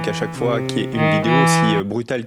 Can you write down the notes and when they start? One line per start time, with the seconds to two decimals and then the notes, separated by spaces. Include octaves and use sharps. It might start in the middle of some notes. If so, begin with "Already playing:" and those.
Already playing: E3
0.37 C3
0.95 D#3
1.25 E3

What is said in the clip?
qu'à chaque fois qu'il y ait une vidéo, aussi brutale